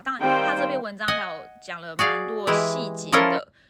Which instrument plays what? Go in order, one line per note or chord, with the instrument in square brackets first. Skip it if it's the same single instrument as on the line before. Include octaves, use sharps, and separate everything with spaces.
[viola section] D#3 G3 C4 C5 F5 G5
[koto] D#5 F#5 G#5
F#4 G#4 D5 F5
E3 G#3 E4 G4
F3 C#4 E4 F4 A4 A#4